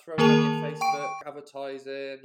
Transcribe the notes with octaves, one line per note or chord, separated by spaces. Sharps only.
D#3 A#3 G#4 A#4 A5 F7
G5 C#6 D7